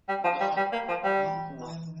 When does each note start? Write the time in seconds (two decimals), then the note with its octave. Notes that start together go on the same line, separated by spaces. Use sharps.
0.08 G3
0.24 F3
0.40 G3
0.57 G3
0.72 A#3
0.88 F3
1.04 G3